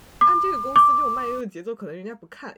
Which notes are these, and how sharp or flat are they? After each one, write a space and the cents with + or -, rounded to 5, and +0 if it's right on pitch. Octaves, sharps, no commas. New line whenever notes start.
D6 +30
D6 -5